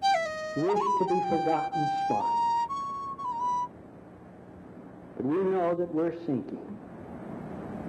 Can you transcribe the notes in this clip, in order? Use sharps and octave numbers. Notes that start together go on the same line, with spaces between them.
G5
E5
D#5
A#5
G#5
C#6
B5
A#5
G5
G#5
G5
G5
G#5
A#5
C#6
C#6
B5
A#5
B5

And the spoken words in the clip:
wish to be forgotten spot. But we know that we're sinking.